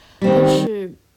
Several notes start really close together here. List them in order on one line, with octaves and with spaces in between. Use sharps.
G3 C4 D#3